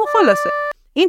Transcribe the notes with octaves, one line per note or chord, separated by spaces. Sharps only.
D5